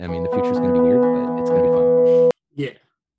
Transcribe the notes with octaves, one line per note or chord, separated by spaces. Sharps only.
E3
B3
E3
B3
E3
E3
E3
E3
E3